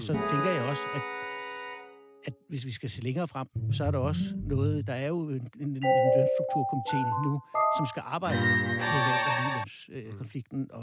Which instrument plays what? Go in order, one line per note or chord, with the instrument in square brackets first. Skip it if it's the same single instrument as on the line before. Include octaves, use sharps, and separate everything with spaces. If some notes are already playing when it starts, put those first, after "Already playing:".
[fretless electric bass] A3 [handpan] C#4 G#4 [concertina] B4 F#5 A#5
[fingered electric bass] A2
C#3
F#2
F3
G3
G1
G#2
[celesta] C5 G5 B6 F7
C5 D5
G5
B4 A5 F#6
C6
D#5 E5 A5 D6 D#6 C7
[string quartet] G2 A#2 G3 G6 A#6
C#5 D5 G5 A5 A#5 C#6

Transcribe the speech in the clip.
så tænker jeg også, at at hvis vi skal se længere frem, så er der også noget, der er jo en, en, en lønstrukturkomité nu, som skal arbejde på lavt- og ligelønskonflikten, øh, mm.